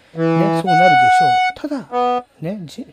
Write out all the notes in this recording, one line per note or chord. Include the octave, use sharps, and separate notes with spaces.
E3
F#5
B3